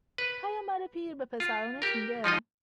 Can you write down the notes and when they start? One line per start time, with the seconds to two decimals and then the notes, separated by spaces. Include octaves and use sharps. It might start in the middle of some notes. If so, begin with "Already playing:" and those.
0.18 B4
1.40 F4
1.82 G4 A#4
2.24 F3 D#4 F4 D#5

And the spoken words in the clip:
پیامبر پیر به پسرانش میگه